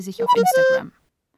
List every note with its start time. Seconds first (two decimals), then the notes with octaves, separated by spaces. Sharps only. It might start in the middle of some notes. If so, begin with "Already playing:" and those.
0.19 A#4
0.27 B5
0.36 A#4
0.44 F#5
0.53 C5